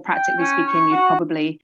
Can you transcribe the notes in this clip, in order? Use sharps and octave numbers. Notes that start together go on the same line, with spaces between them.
G5
C#4
C#6
F#4